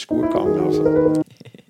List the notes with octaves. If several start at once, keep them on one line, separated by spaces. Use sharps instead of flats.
D#4
E4
F#4
D#3 G#4
F#4
G#4
A#4
B4
A#4